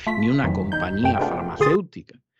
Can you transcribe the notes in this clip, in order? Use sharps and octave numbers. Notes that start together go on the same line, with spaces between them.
A3 F4 B6
F2 C3 D#3 E3 F#3
E2 D#4 G6
F#2 A3 G5
C3 G#3 A3 B3 D4 F4
A1 D3 G#4 C6 D#6 A6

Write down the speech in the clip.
ni una compañía farmacéutica.